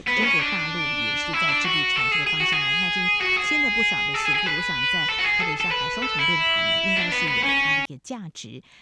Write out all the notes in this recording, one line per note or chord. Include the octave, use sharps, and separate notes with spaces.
B3
C#4
D4
E4
D4
F#4
A4
G#4
G#4
F#4
G#4
F#4
G#4
A4
G#4
G#4
B4
A4
F#4
G#4
A4
A4
B4
A4
E4
D4
B3
B3
C#4